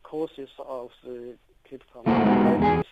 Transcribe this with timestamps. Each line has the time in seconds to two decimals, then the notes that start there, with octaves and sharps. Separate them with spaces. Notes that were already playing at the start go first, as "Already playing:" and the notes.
2.06 A3 A#3 E4 F#4 C5 F#5
2.24 G#3 B3 D#4 F#4 G4
2.60 E2 G#4 G#5